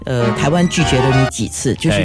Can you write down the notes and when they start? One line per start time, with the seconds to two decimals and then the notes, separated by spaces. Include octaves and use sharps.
0.18 G#3 A3 F#4 G#4 A#4 D#5
0.35 G1
0.55 B6
0.77 A1 D#2 A#3 F#4 G5 G#6
0.94 F#4 G4 A5 A#5
1.09 D#5 F5 F#5 D#6 F#6 D#7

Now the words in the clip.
呃，台湾拒绝了你几次，就是哎。